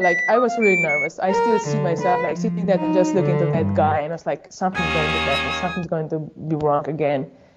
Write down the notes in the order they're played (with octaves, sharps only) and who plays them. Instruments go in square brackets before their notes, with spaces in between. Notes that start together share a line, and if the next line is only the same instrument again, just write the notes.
[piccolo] B6
D#6
F5
D7
C#7
[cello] A#4
D3
B4
F3
D#4
D3
G2
[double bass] D#2 [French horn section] D#3 A#3 C#4 [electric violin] G#5 [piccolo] D#6